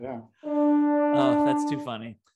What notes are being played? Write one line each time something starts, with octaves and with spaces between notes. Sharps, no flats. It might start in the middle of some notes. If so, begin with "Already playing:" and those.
D4